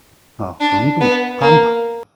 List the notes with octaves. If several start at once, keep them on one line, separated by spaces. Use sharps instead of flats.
D4
B3
A#3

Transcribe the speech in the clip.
啊，横渡、攀爬，